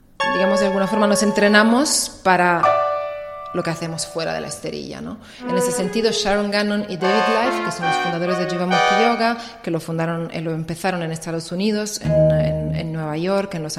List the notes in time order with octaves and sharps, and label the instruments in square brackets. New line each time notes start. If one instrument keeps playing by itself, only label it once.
[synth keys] C#5 A5 G#6
[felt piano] D5 E5 F#5 D6
[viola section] B3
G#4
[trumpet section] C5 C#5 D#5 F#5 A5
A3 F4
B3 D4 F#4 G5
F#4 C#5 D#5
G#4 B4 D5 D#5 F#5 G5
[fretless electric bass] D#2 [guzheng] G#3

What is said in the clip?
digamos, de alguna forma nos entrenamos para lo que hacemos fuera de la esterilla. ¿no? En ese sentido, Sharon Gannon y David Life, que son los fundadores de Jivamukti Yoga, que lo, fundaron, eh, lo empezaron en Estados Unidos, en, en, Nueva York, en los